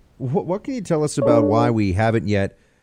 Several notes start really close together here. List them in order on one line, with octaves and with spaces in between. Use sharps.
C#5 A4 D4